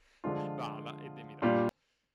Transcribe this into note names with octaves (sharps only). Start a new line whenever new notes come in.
D3 F3 G#3 D4 F4
A#2 G3 D4 F4